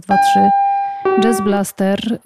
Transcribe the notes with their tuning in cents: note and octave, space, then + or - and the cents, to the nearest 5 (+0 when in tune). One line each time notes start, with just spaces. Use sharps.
G5 +25
G4 -45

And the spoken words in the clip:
Dwa, Trzy, Jazz Blaster,